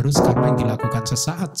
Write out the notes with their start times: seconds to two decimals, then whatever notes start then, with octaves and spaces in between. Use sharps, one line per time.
0.15 A#1 F#2 B2 E3 F3 G3
0.36 B2 D3 G#3
0.79 A4 C#5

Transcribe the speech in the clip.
harus karma yang dilakukan sesaat